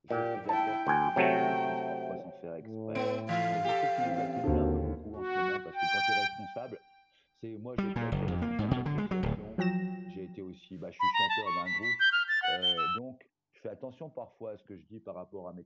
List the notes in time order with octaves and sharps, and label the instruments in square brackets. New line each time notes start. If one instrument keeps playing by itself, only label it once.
[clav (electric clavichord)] A#2 [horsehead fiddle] G4
[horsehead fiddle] E4 G5 [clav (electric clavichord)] A5
[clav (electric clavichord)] D2 G#5 [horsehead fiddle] G5
[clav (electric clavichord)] C3 F#3 A3
[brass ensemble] A2
[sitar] B3 [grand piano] D7
[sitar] E3 [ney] F5
[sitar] G4 A4
[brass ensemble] E3 C4 C#4
[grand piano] D#2 D3 [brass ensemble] A#3 C4 F#4
[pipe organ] F#4
G5
[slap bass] G3
A#2
F#1
F2
A#3
G#2
B2
D3
G#3
F#3
D1
[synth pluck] F3 F#3 G5 A#6 E7
[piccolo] B5
A#5
A5
C#6
B6
B6
G6
F6
A6
F#5
G7
E6